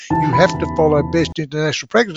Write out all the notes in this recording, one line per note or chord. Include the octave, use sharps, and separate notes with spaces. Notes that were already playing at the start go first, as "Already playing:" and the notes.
E3 A5
C#3 B5
E2 A5
E2
E3